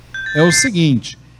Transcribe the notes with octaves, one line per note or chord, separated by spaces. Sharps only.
G6
A6
A6
C7